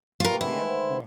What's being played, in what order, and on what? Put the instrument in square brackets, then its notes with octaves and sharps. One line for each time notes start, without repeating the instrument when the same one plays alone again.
[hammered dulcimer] A3 G4 B4 [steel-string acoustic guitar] F4 A#4
[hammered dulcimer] D3 D#3 G#3 [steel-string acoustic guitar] E4
[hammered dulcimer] C5 F#5